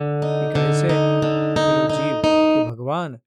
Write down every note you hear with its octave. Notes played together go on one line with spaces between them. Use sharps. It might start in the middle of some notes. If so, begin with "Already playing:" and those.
Already playing: D3
D#4
D3
D#4
D3
D#4
D#4
D#4